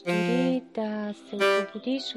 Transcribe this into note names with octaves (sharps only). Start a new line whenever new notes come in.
F3
G3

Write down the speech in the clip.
дори да се освободиш